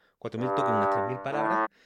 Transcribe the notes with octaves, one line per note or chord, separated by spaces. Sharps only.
G2
A2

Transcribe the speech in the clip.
4.000 tokens, unas 3.000 palabras,